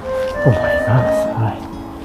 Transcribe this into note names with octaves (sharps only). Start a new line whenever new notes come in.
C5
D5
D#5
D5
D#5
D#5